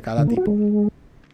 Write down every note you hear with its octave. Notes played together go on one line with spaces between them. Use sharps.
D3
A#3
F#4
G#3